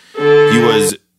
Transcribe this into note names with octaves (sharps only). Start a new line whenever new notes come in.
D3 A4